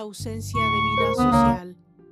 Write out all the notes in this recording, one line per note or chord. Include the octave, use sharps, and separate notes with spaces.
G1
D2 A2 C#6
A#4 C5
D#2 D3 B3 D#6
C#2 A#3 C#5